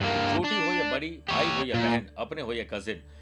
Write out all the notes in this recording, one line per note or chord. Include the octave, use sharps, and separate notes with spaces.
G2 A#3
D4
G4 C#5
A#2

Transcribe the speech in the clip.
छोटी हो या बड़ी, भाई हो या बहन, अपने हो या कजिन